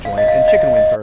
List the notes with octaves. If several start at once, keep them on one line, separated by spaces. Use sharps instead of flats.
F5
D#5
F5
D#5
D#5